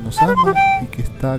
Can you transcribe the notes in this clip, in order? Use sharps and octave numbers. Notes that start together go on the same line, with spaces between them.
A5
B4
C6
G4
G5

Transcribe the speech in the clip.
nos ama y que está